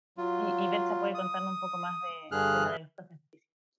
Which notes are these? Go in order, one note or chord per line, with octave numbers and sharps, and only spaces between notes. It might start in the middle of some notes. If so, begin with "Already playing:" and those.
F#3 F4
D#6
G2 D3 G#4 F6 F#6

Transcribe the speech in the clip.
Y, y Betsa puede contarnos un poco más de, la de los profes de física.